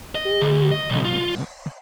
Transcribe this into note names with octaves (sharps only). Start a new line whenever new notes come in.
D#5
D2
D#5
B1
F4